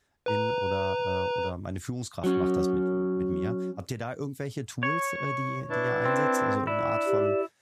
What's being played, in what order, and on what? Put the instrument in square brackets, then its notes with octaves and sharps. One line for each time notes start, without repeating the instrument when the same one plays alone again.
[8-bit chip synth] B4 A#5
[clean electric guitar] F#3 C#4
[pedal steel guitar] C#5 [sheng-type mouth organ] C#6
[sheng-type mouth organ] D4 E4 A5 [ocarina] B4
[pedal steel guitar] C4
[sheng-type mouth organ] D4 [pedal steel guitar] E4 [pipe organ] D5
[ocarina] G4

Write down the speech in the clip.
in oder, äh, oder meine Führungskraft macht das mit, mit mir. Habt ihr da irgendwelche Tools, äh, die, die ihr einsetzt? Also irgendeine Art von,